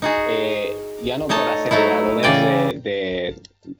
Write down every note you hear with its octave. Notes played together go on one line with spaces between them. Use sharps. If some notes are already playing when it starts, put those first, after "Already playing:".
D#4 F#4 G#4
A3 D#4 C#5 D#5 A5
F#3 A3 D#4 E4
C#3 E3 D5 G5 G#5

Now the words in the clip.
eh, ya no por aceleradores de, de-